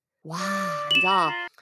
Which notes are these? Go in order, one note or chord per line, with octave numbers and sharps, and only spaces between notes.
D5
E7 F#7
A#5
F4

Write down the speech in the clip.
哇，你知道？